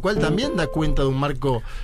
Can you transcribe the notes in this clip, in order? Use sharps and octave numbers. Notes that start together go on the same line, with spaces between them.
D3 A3
C5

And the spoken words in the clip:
cual también da cuenta de un marco